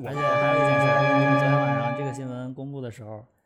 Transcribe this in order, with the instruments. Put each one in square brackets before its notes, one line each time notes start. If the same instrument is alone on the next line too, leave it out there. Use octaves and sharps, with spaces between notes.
[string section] C#3 [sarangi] D5 [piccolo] G#5